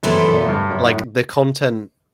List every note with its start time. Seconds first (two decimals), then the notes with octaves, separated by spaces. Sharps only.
0.03 F#2 E3 B3 E4 A4 C5
0.25 F#2
0.48 G2
0.70 F#2
0.84 A2